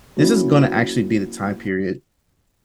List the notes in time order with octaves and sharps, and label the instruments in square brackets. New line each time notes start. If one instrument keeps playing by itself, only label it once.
[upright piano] F#3 A#3 C#4 E4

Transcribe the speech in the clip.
this is going to actually be the time period